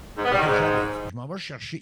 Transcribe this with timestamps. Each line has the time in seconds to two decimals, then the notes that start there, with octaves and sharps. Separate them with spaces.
0.18 G#2
0.25 B3
0.32 G3
0.39 D#3
0.46 G#2